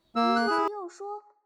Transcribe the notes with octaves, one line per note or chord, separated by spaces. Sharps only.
A#3 E6
F#6
E4 G#4